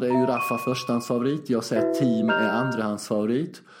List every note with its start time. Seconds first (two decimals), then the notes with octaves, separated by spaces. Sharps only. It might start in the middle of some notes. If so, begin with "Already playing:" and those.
0.10 E5 A#5
0.37 C#6 D#7
1.76 E4 F#4 B4 E5
2.28 G4 D#5 A#5 F6 G6 F7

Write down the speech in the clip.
Det är ju Rafa förstahandsfavorit. Jag säger att Team är andrahandsfavorit.